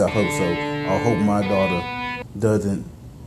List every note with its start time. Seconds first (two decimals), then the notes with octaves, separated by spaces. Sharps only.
0.08 D4 A4
1.42 B3 B4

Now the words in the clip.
I hope so. I hope my daughter doesn't